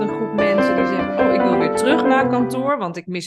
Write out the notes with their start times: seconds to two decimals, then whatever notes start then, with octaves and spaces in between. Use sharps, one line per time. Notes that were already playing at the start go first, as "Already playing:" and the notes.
Already playing: D3 B3 A4 A5
0.08 E4
0.38 F3 D4 D5
0.58 C4 C5
0.68 F4
0.78 C4 C5
0.99 G3 D4 D5
1.19 C4 C5
1.29 F4
1.39 B3 B4
1.53 G4
1.60 G3 A4
1.75 A4
1.90 B3 F4 B4
2.05 C4 C5
2.20 C3 B3 B4
2.40 G4